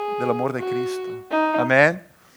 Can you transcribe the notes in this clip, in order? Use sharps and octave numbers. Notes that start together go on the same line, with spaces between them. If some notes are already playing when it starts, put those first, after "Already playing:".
Already playing: G#4
F#4
D#4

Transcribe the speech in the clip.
del amor de Cristo. Amén.